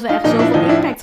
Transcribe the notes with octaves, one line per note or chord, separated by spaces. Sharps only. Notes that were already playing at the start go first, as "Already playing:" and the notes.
D#4 F4
A#2 F3 D#4
D4 E4
A2 F3 D#4
D4 E4